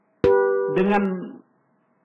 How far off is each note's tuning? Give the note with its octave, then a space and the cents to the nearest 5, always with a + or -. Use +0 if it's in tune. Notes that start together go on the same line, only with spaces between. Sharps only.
G4 +0 B4 -20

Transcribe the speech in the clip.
dengan